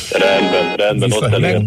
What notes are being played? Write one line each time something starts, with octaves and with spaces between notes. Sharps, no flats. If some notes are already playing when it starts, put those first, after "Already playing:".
G#4
G#3
F#3
G#3
F#3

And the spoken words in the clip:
Rendben, rendben, ott Vissza- elértem.